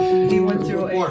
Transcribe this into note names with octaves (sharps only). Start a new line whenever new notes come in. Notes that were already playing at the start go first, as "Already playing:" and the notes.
Already playing: F#4
F#3
F#3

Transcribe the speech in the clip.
he went through a